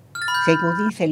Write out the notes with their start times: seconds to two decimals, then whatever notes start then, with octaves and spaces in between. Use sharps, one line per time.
0.15 F6
0.22 A6
0.28 B5
0.34 G6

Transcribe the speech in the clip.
según dicen